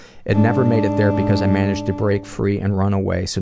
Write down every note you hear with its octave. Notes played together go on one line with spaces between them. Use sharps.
G#2 D4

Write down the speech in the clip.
It never made it there because I managed to break free and run away, so